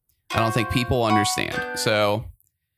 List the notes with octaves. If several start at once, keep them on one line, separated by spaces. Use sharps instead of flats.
F4 F#4 C5
F#5 B5 C#6
B3 D4 G6